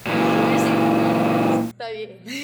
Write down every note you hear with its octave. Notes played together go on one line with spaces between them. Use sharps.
A#2 E3